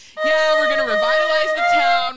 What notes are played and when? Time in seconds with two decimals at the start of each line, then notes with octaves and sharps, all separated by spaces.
0.19 D#5
0.88 D#5
1.57 F5